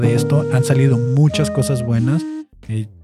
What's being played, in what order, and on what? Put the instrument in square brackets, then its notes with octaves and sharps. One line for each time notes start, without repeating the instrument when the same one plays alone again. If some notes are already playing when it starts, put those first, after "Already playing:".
[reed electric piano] A2 D3 B3 [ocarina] A#4
[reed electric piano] E2 G#3 [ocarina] D#5
[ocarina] D#4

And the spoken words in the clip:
de esto, han salido muchas cosas buenas, eh,